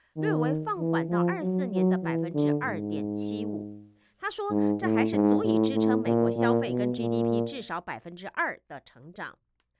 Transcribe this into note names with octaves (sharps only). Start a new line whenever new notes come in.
D#3
E3
F3
F#3
F#3
E3
D3
G#2
G#2
A2
G#2
A2
A2
A#2
A#2
B2
A#2